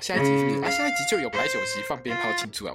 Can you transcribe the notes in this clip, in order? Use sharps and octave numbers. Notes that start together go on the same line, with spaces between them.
C#3
F5
C5
F4